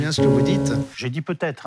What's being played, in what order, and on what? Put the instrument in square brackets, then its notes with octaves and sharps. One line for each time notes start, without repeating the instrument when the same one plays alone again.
[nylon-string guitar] D2 C#3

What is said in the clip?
bien ce que vous dites. J'ai dit peut-être.